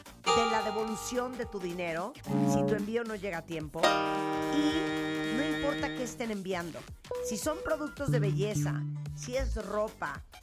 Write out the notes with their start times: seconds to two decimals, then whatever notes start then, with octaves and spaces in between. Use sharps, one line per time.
0.27 G4 G#4 A#4
2.27 C#3 G3 A3 D4
3.83 D#3 G3 D#5 F5
7.11 B4
7.65 F6
8.08 D3
8.55 D3
9.40 A1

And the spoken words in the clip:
de la devolución de tu dinero si tu envío no llega a tiempo y no importa qué estén enviando, si son productos de belleza, si es ropa,